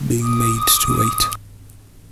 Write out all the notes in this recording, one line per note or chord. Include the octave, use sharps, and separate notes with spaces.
D6 D#6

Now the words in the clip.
being made to wait.